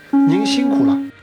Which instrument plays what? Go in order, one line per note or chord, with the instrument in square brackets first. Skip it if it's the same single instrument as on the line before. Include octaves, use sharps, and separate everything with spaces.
[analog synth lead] C#4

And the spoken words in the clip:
您辛苦了，